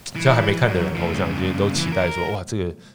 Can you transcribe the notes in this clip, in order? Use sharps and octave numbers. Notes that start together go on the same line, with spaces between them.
E3
F#2
F3 A3
G2 C#3
E3
A#4